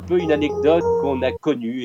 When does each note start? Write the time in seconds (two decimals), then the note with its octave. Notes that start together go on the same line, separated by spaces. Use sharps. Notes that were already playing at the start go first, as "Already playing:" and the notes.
Already playing: F2
0.20 G#4
0.35 F2
0.49 G#4
0.81 F2 A#4